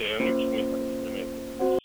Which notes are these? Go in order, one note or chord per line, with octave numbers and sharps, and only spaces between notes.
A#3 C#4 F4 C5
C4 F#4 C5 F#5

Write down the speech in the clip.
see on üks mehhanism ja meetod, mis,